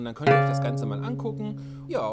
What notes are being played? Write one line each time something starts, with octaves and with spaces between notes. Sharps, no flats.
C#3 D5